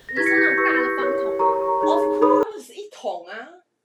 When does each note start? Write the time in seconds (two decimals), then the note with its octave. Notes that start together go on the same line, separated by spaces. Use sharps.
0.09 A#6
0.16 E4 G4 B4 G#6 B6
0.26 A#6 C#7
0.37 G6 A#6
0.57 E4 G4 B4 C#6 E6
0.99 G4 A#4 C#5
1.39 G4 A#4 C#5 A#5 C#6
1.81 D#4 G#4 C#5
2.22 D#4 G#4 C#5 B5 D#6